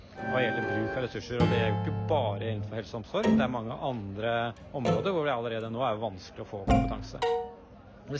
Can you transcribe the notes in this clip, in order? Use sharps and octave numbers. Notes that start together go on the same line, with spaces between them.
A2 C3 F#3 D5 G5
E3 G#3 C#4 F4 G4 A4
G#2 F3 A4 G#5
A1 D2 C3 A#5
E2 F3 A4
G1 C2 A2 C4 F5 D7
A#4 F#5 A#5